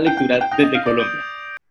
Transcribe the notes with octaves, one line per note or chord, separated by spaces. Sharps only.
G5 G6 C7 G7
G5
G5
G5 D#6 A#6 F7
D#5
F5
D5
D#6 G6 D7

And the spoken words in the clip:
lectura desde Colombia.